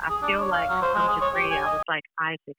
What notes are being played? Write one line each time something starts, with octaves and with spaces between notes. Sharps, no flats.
G#4
D4
C#5
F5
F#3
C5
G#3
G#4
C#5
G4
G#5
D#5